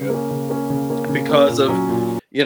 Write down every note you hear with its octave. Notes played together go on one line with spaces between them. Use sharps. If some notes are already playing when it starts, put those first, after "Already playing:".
Already playing: C#3
A#3 C#4
C#3
A#3 C#4
C#3
A#3 C#4
C#3
A#3 C#4
A#2
F#3 C#4
A#2